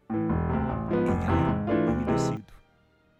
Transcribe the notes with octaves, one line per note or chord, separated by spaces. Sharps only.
A2 E3
E1
D2 C3
A1
G#2 F3 B3
F1
E2 C3 E3
G#2
E3 A3 D4 F4
D2
C3 E3 G#3